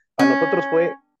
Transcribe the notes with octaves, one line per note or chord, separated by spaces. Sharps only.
C#4